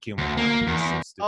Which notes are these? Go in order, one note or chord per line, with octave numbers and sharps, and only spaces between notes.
D2
A#3
E2